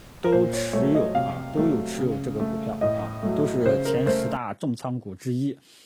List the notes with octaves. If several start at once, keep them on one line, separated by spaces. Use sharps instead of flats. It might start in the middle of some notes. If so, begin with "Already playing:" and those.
A#4
A#2 C5
C#5
F#3 A3 C#5
D#5
C3 F5
F#3 A3
C#3
A3
A2 D#5
F#3 A3
C#3 C5
A#4
A3 C5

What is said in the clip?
都持有啊，都有持有这个股票啊，都是前十大重仓股之一